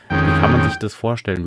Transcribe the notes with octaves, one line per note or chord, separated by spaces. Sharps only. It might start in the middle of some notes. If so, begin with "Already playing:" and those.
F2 D#3 G#3 C#4 G5